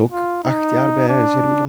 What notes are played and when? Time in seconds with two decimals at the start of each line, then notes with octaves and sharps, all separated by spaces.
0.12 F4
0.44 D#4
1.08 D4